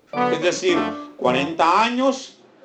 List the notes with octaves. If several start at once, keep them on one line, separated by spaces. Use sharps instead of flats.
D3 F#3 B3 D5
C#5
F#2 F3 A3 D4
F#2 D3 F3